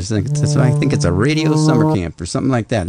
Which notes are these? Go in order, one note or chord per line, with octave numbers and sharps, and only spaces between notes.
D#3
D3
D#3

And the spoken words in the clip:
So, so I think it's a radio summer camp or something like that.